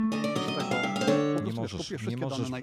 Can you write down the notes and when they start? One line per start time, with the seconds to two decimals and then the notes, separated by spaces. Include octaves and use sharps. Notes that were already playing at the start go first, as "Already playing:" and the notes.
Already playing: A3
0.12 D3 D#5
0.24 D5
0.36 F#3 D#5
0.48 D#5
0.59 G2 E5
0.71 F5
0.83 G2 E5
0.96 F5
1.01 C5
1.07 D3 C#5